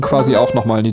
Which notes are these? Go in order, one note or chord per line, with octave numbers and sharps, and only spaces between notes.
C#5
G#3
A4
A#3
C5